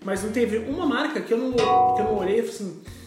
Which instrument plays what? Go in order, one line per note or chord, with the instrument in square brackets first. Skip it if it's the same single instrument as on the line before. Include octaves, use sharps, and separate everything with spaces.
[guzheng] F#2 B3 F#5 A#5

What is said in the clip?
Mas não teve uma marca que eu não, que eu não olhei e falei assim,